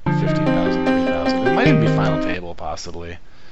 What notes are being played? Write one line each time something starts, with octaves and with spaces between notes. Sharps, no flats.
D3 F3
D#4
C4
G4
C4
C4
C4
G4
D#3 D#4
C4
D#4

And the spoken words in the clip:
15,000, 3,000. It might even be final table, possibly.